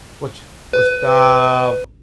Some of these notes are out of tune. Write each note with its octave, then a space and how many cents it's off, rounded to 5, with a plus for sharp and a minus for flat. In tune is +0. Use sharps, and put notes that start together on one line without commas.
B4 +25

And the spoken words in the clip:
कुछ उसका,